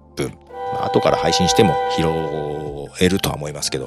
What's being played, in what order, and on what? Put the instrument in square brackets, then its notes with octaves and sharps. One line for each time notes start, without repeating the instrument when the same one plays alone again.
[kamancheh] B4 G5